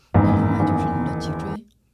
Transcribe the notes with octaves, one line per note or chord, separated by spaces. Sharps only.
F#1 E2 G#2 D#3
F#1 E2 D#3